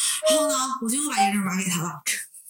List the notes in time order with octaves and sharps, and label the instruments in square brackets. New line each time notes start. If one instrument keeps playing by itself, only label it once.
[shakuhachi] D#5
G5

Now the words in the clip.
然后呢，我就又把验证码给他了。